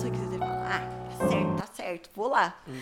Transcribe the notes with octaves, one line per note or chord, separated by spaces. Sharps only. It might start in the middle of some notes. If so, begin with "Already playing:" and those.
Already playing: B1 B2 F#3 A3
F#5
A1 G2 F#3 A3 C5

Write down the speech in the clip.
requisitos. Ele fala, ah, tá certo, tá certo, vou lá.